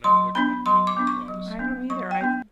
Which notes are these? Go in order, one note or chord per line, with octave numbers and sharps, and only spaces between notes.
F#3 C6
B3 D4 B5
F#3 C6
D6
B3 D4
C#6
F#3
B3 D4
F#3 C#6
G5
B3 D4